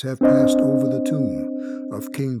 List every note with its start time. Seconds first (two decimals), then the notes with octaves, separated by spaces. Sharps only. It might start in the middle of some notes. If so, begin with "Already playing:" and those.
0.21 C4 D4 C5 D#5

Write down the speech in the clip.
have passed over the tomb of King